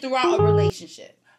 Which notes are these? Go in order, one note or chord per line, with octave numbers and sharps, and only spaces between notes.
F4
G4
G2 D#3 G#4